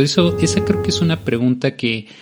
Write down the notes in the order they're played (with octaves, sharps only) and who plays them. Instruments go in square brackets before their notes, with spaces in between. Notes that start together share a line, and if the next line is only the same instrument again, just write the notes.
[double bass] G1 F2 [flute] G#4